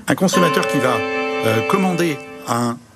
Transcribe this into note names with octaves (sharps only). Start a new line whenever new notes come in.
C4 A4 C#5 D5 C6 A6